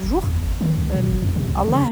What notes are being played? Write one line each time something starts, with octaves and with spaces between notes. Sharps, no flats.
F#1
E2
G1
D#3
C#2
A#2
G1
F2
C3
C#2
C#3